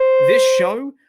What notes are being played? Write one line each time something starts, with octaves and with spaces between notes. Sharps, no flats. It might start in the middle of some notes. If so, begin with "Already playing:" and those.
Already playing: C5